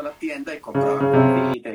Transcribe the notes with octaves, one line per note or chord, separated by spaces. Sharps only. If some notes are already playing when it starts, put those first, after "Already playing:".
C#3
C#3
C3